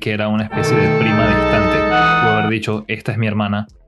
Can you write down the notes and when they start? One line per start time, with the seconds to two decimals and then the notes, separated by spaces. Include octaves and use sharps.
0.52 B2 D#3 A3 A4 G5
1.10 B1 G#3 D#4
1.90 E3 F#5 D#6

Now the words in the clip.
que era una especie de prima distante. Pudo haber dicho, esta es mi hermana,